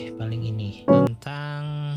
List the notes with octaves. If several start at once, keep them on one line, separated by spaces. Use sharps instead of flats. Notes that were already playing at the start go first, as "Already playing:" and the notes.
Already playing: A2 B3
D3 F#3 B3 C#4 C#5